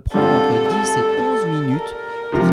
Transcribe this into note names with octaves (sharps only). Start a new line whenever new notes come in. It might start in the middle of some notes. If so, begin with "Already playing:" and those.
G2 D3 G3 C4 F4 A4
A4
A4
A#4
C3 F3